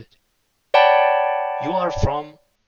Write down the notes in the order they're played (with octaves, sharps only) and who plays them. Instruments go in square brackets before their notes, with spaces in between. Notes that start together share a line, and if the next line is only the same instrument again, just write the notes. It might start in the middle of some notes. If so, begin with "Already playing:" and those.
[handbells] C#5 D5 F#5 G5 A5 B5